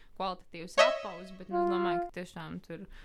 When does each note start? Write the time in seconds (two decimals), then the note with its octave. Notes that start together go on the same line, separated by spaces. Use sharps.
0.78 C#5 D#5 E5
1.52 F4